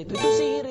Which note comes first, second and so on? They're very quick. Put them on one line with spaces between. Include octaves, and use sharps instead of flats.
C#5 G5 A5 A4